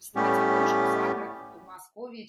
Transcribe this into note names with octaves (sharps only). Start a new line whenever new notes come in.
A2 G3 A3 B3 C#4 G4